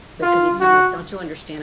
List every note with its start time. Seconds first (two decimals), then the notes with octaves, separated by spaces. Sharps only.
0.22 F4
0.60 F#4